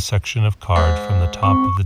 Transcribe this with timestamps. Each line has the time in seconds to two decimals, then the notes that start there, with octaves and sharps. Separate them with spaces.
0.76 G#2
1.43 C4 C#6